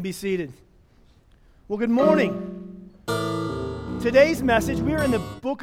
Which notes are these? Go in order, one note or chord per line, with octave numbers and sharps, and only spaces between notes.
F#3 G#3 F4 G4 D5
A2 E3 A#4 D5
D#2 C3
B1
G#1 C#2 G2
E3
D2 G#2 C#6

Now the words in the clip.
be seated. Well, good morning. Today's message, we are in the book